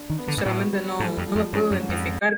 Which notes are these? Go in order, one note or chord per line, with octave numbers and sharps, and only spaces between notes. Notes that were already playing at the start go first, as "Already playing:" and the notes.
Already playing: D4
D#3
B3
D3
G#2
A2 F#4
G3
G#2 A3
F2
F3
F2
G2 C#4
F#2
G#2
F2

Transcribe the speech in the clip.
sinceramente no, no me puedo identificar